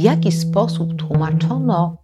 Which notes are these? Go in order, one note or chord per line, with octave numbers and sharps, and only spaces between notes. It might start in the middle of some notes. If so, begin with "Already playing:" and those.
Already playing: E3
D#3
D#3
E3
D#3
E3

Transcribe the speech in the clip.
jaki sposób tłumaczono